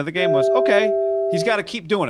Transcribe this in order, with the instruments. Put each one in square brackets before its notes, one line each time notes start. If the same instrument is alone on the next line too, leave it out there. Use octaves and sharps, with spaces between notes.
[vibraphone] G4 E5